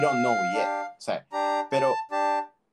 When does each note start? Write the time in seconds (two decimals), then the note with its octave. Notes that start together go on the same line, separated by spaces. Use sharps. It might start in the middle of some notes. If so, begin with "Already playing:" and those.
Already playing: F5
0.54 D4 G4
1.32 D4 G4 A#5
1.72 A5
2.11 D4 G4 A5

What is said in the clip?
don't know yet. O sea, pero